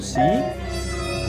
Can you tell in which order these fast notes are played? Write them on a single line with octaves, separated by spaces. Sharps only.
E5 F#5 D#5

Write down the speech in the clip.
Sì.